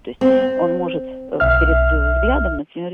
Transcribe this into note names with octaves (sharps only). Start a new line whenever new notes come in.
C4
B1 E5 F6